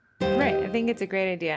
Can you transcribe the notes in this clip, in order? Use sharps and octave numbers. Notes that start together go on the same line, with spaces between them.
D#2 D#3 G3 G4 C5
D#4 G4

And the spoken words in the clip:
Right. I think it's a great idea.